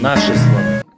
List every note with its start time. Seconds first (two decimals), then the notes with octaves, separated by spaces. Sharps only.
0.16 F#3 G#3 D4 D#4 F#4 G#4
0.32 B2 D#3 G#3 E4
0.57 G#3 C#5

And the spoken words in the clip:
наши слоны,